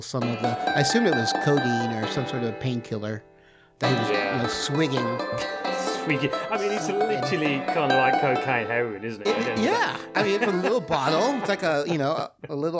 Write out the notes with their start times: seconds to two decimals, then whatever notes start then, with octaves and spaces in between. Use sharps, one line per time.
0.21 F#3 A3
0.44 F#5
0.67 G5
0.90 A5
1.12 G5
1.35 A5
1.57 G5
1.80 B4
2.03 E3 G3 D4 A4
3.83 F#3 B3 D4 G4
4.14 G4
4.44 A4
4.75 B4
4.97 C5
5.19 D5
5.41 G4
5.64 F#3 C4 G4
5.87 A4
6.10 C5
6.33 E5
6.55 F#5
6.70 G5
6.77 F#5
7.01 F#5
7.22 D5
7.45 F#3 A3
7.68 F#5
7.90 G5
8.13 F#5
8.35 A4
9.26 E3 A3 C4
10.16 E4
11.07 E3 G3 B3 D4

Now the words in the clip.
some of the. I assume it was codeine or some sort of painkiller that he was, Yeah. you know, swigging. Swigging. I mean, it's Swigging. literally kind of like cocaine heroin, isn't it? It- at the end of the yeah, I mean, it's a little bottle. It's like a you know a, a little.